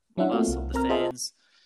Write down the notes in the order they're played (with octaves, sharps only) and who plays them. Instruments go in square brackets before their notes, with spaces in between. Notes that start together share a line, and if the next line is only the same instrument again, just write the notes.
[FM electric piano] F#3 C#4 D4 E4 E5 F#5
A3 A#3 C4 F4 F#4 F5
C2
C4 A#4 A#5 F6
F4 G#4 C5 D#5 E5 A5